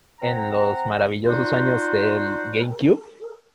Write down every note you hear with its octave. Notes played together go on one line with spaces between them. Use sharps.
C4 F#5 A#5
D4 D#4 F4 F#4 C5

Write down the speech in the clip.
en los maravillosos años del GameCube,